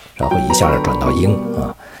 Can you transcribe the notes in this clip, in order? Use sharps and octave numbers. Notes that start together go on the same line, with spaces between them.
A#5
F#3 G5
B3 A#5
C#6
D3 B5
D3 B5
B2 C#6
G3
A#3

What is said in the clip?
然后一下转到鹰啊。